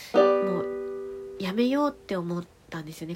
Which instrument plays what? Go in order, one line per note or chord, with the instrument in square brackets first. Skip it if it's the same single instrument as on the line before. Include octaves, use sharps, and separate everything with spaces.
[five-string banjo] B3 G4 D5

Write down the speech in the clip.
もうやめようって思ってたんですよね。